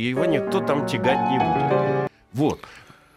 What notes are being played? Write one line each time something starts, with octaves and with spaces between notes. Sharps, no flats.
G3 C#5 D#5
G3
A#2
A#2
F#3
F#3
A5
A#2 F#5 G#5
A#2
E3 F#5 G#5
C#3
G3 C5 D5
C#3